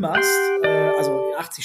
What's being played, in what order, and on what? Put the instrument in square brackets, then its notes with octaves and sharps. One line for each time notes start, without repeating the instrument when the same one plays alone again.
[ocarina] G4 [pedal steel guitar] F#5 G5 C6
[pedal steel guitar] A4 D5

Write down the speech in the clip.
machst, äh, also 80